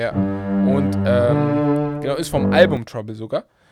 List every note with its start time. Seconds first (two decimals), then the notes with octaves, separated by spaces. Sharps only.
0.12 G2
1.27 D3
2.32 G1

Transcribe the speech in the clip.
Ja. Und ähm, genau, ist vom Album Trouble sogar.